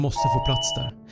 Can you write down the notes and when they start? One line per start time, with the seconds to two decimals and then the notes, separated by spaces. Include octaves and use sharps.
0.16 D5 E5 G#5 A#5
0.44 F#7